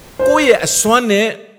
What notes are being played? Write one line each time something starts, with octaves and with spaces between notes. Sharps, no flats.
C5